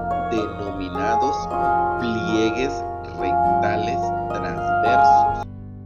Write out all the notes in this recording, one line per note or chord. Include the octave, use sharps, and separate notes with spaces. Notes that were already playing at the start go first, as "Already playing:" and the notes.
Already playing: A#3 D#4
C#5
D#5
D#5
G#4
C#5
F3 C#4 F4 D#5
A#4
C#5
F3 C#4 F4
A#4
D#5
F5
G#3 C#4 F4 G#5